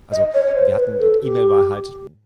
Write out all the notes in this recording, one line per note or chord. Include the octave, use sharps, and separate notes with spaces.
D#5
C#5
C#5
C5
B4
A4
G4